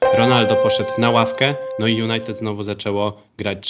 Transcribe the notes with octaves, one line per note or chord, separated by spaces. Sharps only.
C5 G5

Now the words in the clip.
Ronaldo poszedł na ławkę, no i United znowu zaczęło grać.